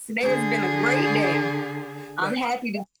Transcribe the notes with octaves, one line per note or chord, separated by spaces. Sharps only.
D3 G#4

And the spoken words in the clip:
Today has been a great day. I'm Right. happy to